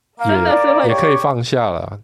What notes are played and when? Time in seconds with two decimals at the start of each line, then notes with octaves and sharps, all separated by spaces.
0.20 A#3 F5
0.49 D5
0.90 G4 C#5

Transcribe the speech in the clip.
真的是会也可以放下了。